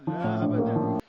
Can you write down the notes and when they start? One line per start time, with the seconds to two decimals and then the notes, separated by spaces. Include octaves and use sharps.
0.07 F3
0.24 A2
0.42 A#1
0.58 A#3
0.76 F3